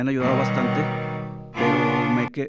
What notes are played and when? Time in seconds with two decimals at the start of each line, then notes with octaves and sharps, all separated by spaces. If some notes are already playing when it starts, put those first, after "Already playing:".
0.20 B2 D#3 F#3 G3
1.55 C#3 B3 D4 F4